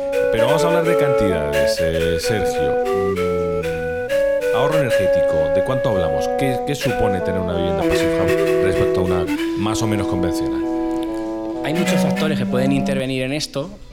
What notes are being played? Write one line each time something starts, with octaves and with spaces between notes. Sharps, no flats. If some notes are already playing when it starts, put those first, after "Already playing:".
Already playing: C#4
B4
D4 C#5
B4
A4
B4
C#4 A4
A3
C#5
C#5
C#5
B4
B3 B4
B4
G4
C#4 A4
B3 B4
D4 C#5
B4
C#4
C#5
C#5
C#4
B3
C#5
B3 B4
A3
G3
E3 E4
F#4
E4
F#4
G4
F#4
F#4
F#4
D4
E4
B2
B2
A2
B2
G3
F#3
G3
C#3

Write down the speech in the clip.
pero vamos a hablar de cantidades. Sergio, mm, ahorro energético, ¿de cuánto hablamos? ¿Qué, ¿Qué supone tener una vivienda Passive House respecto a una más o menos convencional? Hay muchos factores que pueden intervenir en esto,